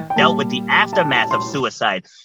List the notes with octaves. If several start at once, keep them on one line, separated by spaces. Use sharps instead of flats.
G5
A#2 G3 A5
A5
A5
C6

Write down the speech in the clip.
have dealt with the aftermath of suicide,